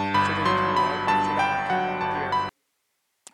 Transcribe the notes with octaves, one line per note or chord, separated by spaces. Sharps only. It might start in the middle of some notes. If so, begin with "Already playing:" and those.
Already playing: G2 A5
G1 B5
F#3 C6
G1 B5
G2 A5
G1 G5
F#3 F#5
G1 A5
B5